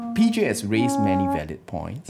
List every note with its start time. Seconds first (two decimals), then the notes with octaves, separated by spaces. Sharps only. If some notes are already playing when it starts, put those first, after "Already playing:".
Already playing: A#3
0.73 C#4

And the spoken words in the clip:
PJ has raised many valid points.